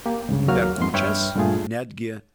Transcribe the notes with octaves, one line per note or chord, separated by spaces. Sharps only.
A#3 G4
C#2 G2 C#3
D#2 F#3 A#3 F#4 F6
F2 A3 B3 C6
G2 B4 C#5 E5 G5 F6
G2 A#2 A3 F4 G#4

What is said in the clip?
per kučias netgi